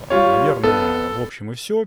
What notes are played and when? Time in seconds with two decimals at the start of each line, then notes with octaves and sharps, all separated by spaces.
0.10 G3 F4 C#5
0.63 B3 A4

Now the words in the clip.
наверное, в общем и все.